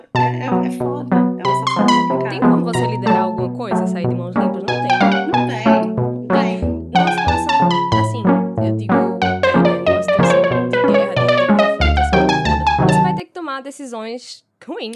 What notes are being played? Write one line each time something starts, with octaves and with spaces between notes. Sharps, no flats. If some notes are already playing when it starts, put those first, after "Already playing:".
B2 A5
F#3 B3
B2
F#3 B3
C3 B5
C6
F3 G#3 B3
B5
C3
F3 G#3 B3
B2 A#5
F#3 A3 A5
B2
F#3 A3
B2
G3 A#3 C#4
B2 G#5
G5
G3 A#3 C#4 F5
F#5
B2 G#5
F#3 A3 C#4
B2
F#3 A3 C#4
E2
C#3 F3 F#5
G5
G#5
E2 A5
A5
C#3 F3
B5
A2 B5
F#3 A#3 C#4
A2
F#3 A#3 C#4
F#2 F#5
C5
C#3 F3 A#3 C#4
D5
F#2 D#5
D5
C#3 F3 A#3 C#4 C5
C#5
C#5
B2 C5
B4
G#3 C#4
C#5
B2 D5
D5
C#5
G#3 C#4
D#5
D2 F5
F#5
C3 D#3 F#3 G5
G#5
D2 A5
G#5
C3 D#3 F#3
A5